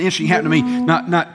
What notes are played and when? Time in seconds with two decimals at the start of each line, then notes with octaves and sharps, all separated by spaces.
0.20 A3
0.32 A4
0.43 B3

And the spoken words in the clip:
interesting happened to me not, not